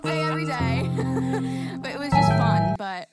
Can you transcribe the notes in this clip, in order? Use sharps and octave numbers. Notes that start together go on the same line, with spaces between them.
D#3 E6 F6
F2 C3 C4
A2 D#3 F#3 E5 G#5 A5
G#1 E5 G5